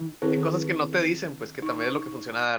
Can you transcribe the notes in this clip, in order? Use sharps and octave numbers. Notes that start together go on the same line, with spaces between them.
D#3 C4 E4 G#4 A4 B4
D#4 C#6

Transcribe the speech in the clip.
Y cosas que no te dicen, pues que también es lo que funciona.